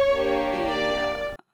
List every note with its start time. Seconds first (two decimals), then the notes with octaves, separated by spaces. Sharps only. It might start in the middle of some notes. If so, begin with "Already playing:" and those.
Already playing: C#5
0.11 A#3 D4 G4
0.67 D5